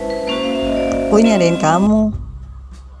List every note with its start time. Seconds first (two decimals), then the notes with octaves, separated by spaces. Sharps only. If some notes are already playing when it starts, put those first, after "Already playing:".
Already playing: G#3 C#4 E4 B4 C5 E5 A5
0.10 B4
0.27 A#3 C#4 F#4 C5
0.43 F5
0.54 E5
0.65 D#5
0.76 D5
1.24 G3 C4 F4 D#5